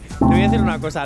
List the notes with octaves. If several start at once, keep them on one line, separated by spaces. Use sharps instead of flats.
D#2 C3 A3 C4